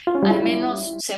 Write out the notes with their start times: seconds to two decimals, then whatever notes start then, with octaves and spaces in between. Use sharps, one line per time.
0.07 F4
0.15 C#4
0.23 G3
0.30 E4